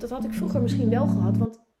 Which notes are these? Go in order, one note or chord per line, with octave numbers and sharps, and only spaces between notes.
A3
F#3
A2
C#4
A3
F#3
A2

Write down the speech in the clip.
Dat had ik vroeger misschien wel gehad. Want